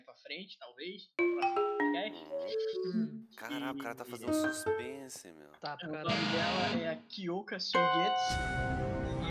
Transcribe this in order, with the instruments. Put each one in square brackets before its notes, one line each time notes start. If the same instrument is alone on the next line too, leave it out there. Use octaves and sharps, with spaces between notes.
[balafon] F4
G5
G#4
D4
[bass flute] C#5
A4
F#4
A3
[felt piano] D#4
G6
A4
[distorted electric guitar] G#3 A#3
[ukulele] C5 [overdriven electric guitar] F#5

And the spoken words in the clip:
pra frente, talvez, próximo podcast. hum, Hum, caralho, o cara tá fazendo suspense, meu. tá, O nome caralho. dela é a Kyoka Suigetsu. E